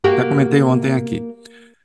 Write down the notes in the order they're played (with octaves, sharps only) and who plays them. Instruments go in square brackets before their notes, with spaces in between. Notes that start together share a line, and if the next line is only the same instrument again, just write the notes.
[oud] A#3 F#4 G4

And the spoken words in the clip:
Até comentei ontem aqui.